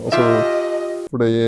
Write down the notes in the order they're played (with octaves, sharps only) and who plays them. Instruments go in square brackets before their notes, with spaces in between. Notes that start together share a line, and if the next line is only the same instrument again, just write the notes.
[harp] F4 G4 E5 [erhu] D#5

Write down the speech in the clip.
Altså, fordi,